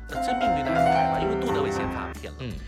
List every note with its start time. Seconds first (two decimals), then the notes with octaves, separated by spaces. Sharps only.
0.15 C4 F5
0.28 F#5
0.41 C4 F5
0.65 E3 E5
0.75 F5
0.86 F#5
0.95 C4 G5
1.22 G3
1.49 G2
1.75 F2